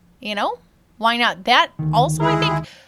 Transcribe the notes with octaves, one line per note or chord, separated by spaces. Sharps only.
D2 D#3
G#3 E4 G#4